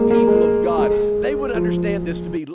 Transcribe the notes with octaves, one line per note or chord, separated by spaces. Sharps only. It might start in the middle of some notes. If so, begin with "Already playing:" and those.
Already playing: G#3 A#3
A#3
G#3
G#3
F3